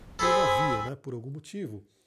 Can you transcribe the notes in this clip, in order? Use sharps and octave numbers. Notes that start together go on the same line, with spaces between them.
C4 G#4 A4 G#5 B5